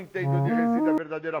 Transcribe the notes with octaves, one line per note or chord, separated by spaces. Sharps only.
C#3
A#3
D#4